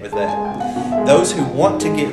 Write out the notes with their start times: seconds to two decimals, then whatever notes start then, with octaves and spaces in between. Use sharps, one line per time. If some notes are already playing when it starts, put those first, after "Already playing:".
0.12 G#3 A5
0.23 A5
0.28 G#5
0.34 G#3
0.45 G5
0.55 B2
0.60 F#5
0.76 B2 F#5
0.92 E5
0.98 G#3
1.08 G#5
1.19 G#3 G#5
1.39 F3 G5
1.60 G#2
1.81 G#3